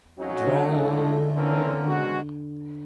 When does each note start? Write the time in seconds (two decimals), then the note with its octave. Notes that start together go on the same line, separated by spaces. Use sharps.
0.19 F2 F#3 C#4 D#4 F#4
0.68 C#2 A2 A3
1.36 A#2 D3 E3 C4 C#4 A#4
1.87 B2 G#3 F#4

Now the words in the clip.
drown.